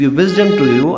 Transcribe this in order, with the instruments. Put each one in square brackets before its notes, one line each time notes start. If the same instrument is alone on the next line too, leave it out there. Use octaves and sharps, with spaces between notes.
[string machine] G#4